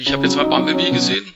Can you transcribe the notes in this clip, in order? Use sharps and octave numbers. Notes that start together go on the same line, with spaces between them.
C#3
F#3
D#4
F#3
C#4
B2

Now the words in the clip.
Ich habe jetzt mal Bumblebee gesehen.